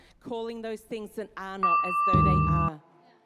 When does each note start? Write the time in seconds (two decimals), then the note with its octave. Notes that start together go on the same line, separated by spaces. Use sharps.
1.63 D6
2.13 D2 G2 D#3